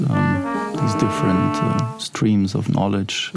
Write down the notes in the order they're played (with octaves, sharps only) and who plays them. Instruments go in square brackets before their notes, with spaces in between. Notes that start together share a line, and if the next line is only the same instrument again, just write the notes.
[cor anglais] D4
[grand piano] C#4
[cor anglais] A#3
[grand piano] G#3
[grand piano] D#3 [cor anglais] A3
[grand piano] D#3
D3
D3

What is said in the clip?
um, these different uh, streams of knowledge.